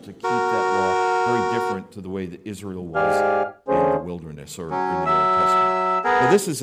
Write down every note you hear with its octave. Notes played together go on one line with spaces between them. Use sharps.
F#4 A#4
G#2 G4 D5 F5 G#5 F6
D3 A3 C#4 G#4 C5
F#3 C#4
F#3 E5 E6
B3 G#4 A#4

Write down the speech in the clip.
to keep that law very different to the way that Israel was in the wilderness or in the Old Testament. Now, this is